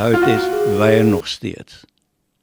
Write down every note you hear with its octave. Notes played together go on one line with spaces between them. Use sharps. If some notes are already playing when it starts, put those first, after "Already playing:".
F4
F#4 F5
G#4
G#4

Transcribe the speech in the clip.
Houtes weier nog steeds.